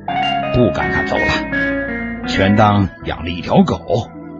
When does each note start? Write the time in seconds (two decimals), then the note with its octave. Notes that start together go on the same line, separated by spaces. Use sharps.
0.08 C#2 C#3 F3 F5
0.16 F#5
0.23 F5
0.43 D#5
0.80 C#2 C#3 F3 F#4
1.16 D#4
1.51 F2 F3 C#4
1.88 A#3
2.24 F2 F3 B3
2.34 C#4
2.44 B3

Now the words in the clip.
不赶他走了。全当养了一条狗，